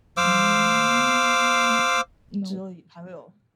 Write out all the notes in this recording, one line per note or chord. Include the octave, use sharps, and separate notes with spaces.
C5 F5 D6 E6